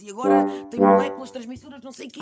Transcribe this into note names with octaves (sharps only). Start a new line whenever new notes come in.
G2
G2